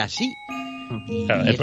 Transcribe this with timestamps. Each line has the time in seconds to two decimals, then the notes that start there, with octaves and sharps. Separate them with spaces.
0.17 G#5 C#7
0.49 C4 D#7 F7
1.06 F#2 A#4
1.34 D3 B3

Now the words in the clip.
así. Y, es